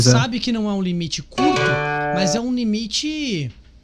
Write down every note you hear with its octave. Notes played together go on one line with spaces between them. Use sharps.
F#4
D3